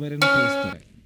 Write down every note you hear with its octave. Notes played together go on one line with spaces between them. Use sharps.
C#4